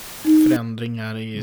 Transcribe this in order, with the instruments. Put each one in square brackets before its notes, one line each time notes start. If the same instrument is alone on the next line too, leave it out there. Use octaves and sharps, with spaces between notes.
[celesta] D#4